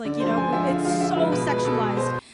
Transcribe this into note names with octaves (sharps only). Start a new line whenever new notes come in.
D3 D5
F3 G#3 C5
D3 G#5
F3 G#3 E5
D3 F5
F3 G#3 F5
D3 E5
F3 G#3 B4
B2 B4
G#3 B4
B2 A4
G#3
B2 C5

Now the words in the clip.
Like, you know, we, it's so sexualized.